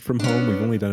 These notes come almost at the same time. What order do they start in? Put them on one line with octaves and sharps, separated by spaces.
D4 C#4 B3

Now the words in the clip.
from home. We've only done